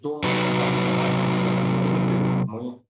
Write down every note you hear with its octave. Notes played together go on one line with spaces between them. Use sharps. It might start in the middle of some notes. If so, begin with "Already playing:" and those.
C3 F#3 D#4 F#4 B4